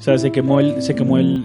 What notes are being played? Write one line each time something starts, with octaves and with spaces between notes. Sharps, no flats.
E4
D5
C4
A#3
F3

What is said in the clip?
sea, se quemó el, se quemó el,